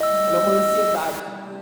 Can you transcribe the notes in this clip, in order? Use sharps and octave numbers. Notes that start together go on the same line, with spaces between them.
D#5 E6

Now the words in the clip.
é uma ansiedade.